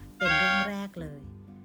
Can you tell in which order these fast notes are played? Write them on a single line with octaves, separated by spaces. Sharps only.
F5 C#5 G5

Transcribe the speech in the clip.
เป็นเรื่องแรกเลย